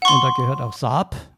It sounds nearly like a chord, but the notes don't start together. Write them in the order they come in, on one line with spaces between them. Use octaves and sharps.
F#5 C#6 C6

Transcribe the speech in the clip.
und da gehört auch Saab